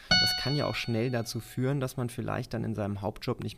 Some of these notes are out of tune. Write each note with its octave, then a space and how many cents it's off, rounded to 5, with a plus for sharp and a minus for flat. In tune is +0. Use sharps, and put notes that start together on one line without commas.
F#5 -10